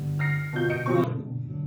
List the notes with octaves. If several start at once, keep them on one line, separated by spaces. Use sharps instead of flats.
F6 A#6 C7 C#7
B2 F#3 F4 G6
D#5 C#7 D7
C#3 F3 C4 C#6